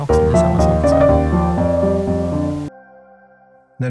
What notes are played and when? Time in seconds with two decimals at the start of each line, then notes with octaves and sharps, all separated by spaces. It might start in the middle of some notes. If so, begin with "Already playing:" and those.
0.09 D#2 A#4
0.34 F3 E5
0.59 D#2 D#5
0.83 C#3 D5
0.92 D#5
1.01 D5
1.09 D#2
1.32 F3
1.57 F2
1.83 G3
2.07 F2
2.32 D3